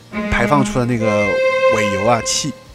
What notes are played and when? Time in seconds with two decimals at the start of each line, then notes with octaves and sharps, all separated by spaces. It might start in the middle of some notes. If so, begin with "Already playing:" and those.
0.14 G#3
1.02 C5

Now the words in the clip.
排放出的那个尾油啊、气